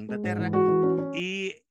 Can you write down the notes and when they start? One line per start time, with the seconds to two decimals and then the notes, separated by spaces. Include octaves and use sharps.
0.09 G#3
0.24 G#2
0.38 E3
0.53 G#3 F#4
0.68 E3
0.83 C#4
0.98 C#4